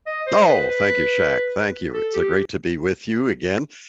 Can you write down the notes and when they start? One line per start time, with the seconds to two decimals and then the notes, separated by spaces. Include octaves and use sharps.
0.06 D#5
0.27 C5
0.47 B4
0.68 B4
1.93 A4
2.14 G4